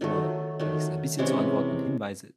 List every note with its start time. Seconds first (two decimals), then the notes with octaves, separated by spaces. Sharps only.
0.01 D#3 F#3 A3
0.59 D#3 F#3 A3
1.19 C3 E3 G#3 C#4 E4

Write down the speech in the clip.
immer wenigstens ein bisschen zu antworten und Hinweise